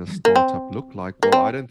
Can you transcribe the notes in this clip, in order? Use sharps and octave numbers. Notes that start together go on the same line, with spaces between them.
A#3
C4
A#3
C4